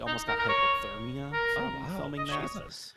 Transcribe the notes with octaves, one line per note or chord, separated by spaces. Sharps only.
D#4
A#4
A#4
C#5
A#4
D#5
C#5